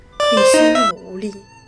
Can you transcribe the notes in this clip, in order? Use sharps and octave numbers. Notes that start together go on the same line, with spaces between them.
D5
C5
D#4
E5